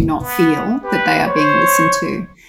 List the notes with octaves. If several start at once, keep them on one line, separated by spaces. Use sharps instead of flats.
B3
G4 B4
C5 C#5